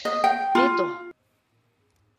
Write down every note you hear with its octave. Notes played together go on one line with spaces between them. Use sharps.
D#5
G5
F4